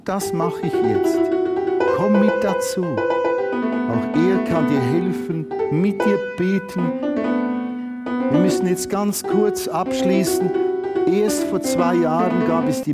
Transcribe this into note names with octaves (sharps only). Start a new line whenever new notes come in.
G4
A4
G4
F#4
G4
F#4
E4
F#4
E4
F#4
F#4
G4
F#4
B4
C5
C5
B4
B4
B4
C5
B4
B4
B4
G4
B3
A3
B3
A3
B3
A3
A3
B3
G4
G4
A4
B4
B3
C4
D4
A3
B3
B3
C4
D4
F#4
G4
F#4
C4
C4
E4
F#4
G4
F#4
G4
F#4
D4
E4
C4
B3
A3
B3
A3
B3
C4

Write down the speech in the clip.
das mache ich jetzt, komm mit dazu. Auch er kann dir helfen, mit dir beten. Wir müssen jetzt ganz kurz abschließen. Erst vor zwei Jahren gab es die